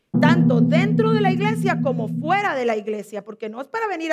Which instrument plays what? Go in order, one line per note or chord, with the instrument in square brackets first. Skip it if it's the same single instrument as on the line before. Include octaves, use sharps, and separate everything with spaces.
[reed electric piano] C3 E3 A#3 B3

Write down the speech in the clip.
tanto dentro de la iglesia como fuera de la iglesia, porque no es para venir